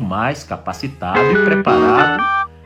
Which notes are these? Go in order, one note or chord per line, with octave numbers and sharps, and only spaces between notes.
B3 G#4 C5
G3 G4 F#6
A#3 D#4 F#4
D4 A4 F#5
G5 D6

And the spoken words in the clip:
mais capacitado e preparado